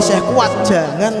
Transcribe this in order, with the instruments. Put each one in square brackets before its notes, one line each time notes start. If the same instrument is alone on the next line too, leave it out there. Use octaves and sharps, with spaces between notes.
[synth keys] F3 C#5
A2
C#5
G#3